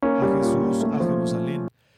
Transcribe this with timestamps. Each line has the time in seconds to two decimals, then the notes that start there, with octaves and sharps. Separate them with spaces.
0.02 A#3 C#4
0.22 G3
0.41 A#2
0.61 A#2
0.80 A3
1.00 F3